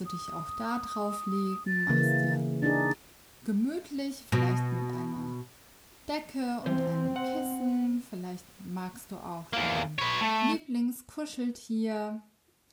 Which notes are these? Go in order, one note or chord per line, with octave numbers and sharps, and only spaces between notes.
D#6
A6
C#3 E3 A#3
D4 D#4 G#4 A6
B2
E3 C4 C5
F#5
E2 A#3
B4 C#5
A3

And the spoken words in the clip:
du dich auch da drauf legen, machst dir gemütlich, vielleicht mit einer Decke und einem Kissen. Vielleicht magst du auch dein Lieblingskuscheltier